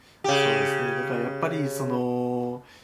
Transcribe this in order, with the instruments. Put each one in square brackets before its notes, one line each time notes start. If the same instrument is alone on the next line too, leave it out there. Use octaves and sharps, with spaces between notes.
[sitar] C#3 G4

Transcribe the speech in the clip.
そうですね。だからやっぱりその